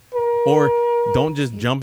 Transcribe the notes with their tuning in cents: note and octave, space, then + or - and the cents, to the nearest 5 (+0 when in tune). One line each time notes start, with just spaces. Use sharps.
A#4 +30